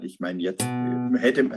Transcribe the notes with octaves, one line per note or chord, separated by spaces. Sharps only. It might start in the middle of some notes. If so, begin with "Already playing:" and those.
B2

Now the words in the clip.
Ich meine, jetzt hätte,